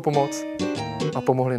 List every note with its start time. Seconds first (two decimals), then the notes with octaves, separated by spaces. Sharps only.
0.13 D#4 D5 D#5
0.59 D4 F#4 G4 C5
0.75 D#2 A2 G5 A#5
1.00 D3 D#3 B3 C4 F#4
1.13 B3